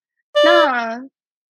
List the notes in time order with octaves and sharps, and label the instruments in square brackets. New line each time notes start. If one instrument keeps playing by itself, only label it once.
[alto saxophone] D5